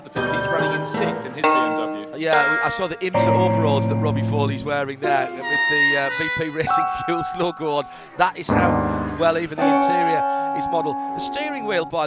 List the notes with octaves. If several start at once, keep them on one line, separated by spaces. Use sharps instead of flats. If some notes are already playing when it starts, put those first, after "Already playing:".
D2 B2 G3 D#5 G6
D#3 G#4
E2 A#2 E3 A3 A#3
D#3
A#3
A2 F3 C4 C#5 D5 A#5
F4
A#5
B4
F#5 G5 C#6 E6
D#2 G#2 B3 D4
C#4 F#5 G5 A5